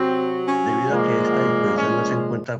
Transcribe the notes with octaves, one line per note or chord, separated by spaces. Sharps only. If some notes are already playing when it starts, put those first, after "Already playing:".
Already playing: C3 F#3 C4
C#4
A#2 F3 G#3 A#3
C#4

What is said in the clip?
Debido a que esta disposición no se encuentra